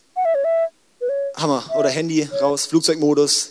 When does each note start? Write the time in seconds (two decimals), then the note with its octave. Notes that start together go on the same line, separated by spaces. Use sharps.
0.17 F#5
0.25 E5
0.35 C#5
0.44 E5
1.01 B4
1.09 C#5
1.70 E5
2.32 C#5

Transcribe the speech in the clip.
Hammer. Oder Handy raus, Flugzeugmodus.